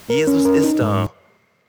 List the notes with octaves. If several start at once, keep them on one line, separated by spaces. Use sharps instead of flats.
A#4
C#4
A#4
D#4
G#2